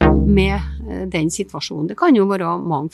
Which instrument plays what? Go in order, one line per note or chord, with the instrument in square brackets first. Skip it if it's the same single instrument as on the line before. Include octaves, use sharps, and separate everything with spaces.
[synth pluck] C#2 D#3